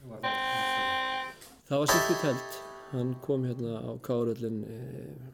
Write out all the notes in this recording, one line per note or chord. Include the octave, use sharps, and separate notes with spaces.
C4
D#4 E4 G4 A4 C#5 E5